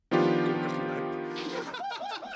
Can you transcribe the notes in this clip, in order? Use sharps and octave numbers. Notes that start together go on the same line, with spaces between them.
D#3 F3 B3 D4 F4 G4